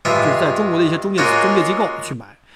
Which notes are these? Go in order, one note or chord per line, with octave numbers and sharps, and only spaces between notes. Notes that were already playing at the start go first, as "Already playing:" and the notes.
G2 G#3 F4 E5
G#3 A#3 C#4 F4 F#4